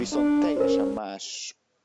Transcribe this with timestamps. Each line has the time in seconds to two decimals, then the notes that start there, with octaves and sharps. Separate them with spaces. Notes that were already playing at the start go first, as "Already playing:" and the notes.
0.12 D4
0.56 C#4 A#4 C5